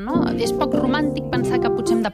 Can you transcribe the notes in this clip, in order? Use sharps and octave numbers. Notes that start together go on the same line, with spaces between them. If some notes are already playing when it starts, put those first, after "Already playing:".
C4
C2 A#2 F3 A#3 D4
F4
G4
C5
D2 D3 A#3 D5
C5
C4
C2 C3 G3 F4
G4
F4
G4
G4
F4